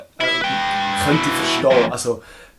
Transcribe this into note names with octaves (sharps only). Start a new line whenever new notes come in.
E4 E5
B4 G5
B2 E3
F2 A#2